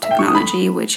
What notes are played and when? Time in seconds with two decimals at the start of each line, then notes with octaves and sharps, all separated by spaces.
0.03 E5
0.11 G5
0.19 C#6
0.27 D#6
0.35 B5